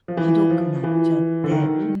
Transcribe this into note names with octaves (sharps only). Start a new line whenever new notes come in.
F3
E3
F3
E3
D3
D#3